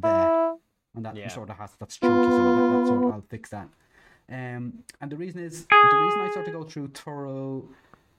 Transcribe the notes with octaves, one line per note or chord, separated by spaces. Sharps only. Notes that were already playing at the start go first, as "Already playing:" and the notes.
E4
B3 F4
G#4